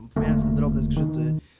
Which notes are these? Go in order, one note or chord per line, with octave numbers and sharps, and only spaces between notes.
E1 D3 A3 A#3
D#3